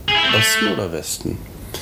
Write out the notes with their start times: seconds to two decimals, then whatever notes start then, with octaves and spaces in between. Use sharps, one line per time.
0.08 G#4
0.16 E4
0.23 C4
0.30 A3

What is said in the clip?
Osten oder Westen?